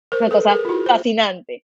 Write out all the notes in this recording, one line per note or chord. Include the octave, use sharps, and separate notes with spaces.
A#4 C5
A4 B4
G#4 A#4
F4
E4 F#4
C5